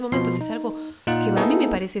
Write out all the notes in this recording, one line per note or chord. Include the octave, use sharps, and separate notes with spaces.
B2 F3 C6 C7
D#4
A#2 D#4 F4 F#5 F#6
A#3 B3 D#4 E4 G#4 A4